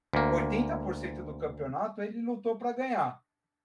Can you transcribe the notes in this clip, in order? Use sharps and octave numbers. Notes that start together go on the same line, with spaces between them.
D2 A#3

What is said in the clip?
80% do campeonato ele lutou para ganhar.